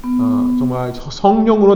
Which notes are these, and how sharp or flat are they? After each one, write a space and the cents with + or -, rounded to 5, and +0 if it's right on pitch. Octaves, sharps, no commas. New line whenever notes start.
B3 +15